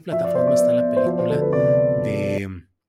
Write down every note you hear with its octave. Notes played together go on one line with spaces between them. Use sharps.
F3 E5
D5
B3 C5
D5
B3
B3
C5
F3 D5
C5
D2 A4
B4
C3 D5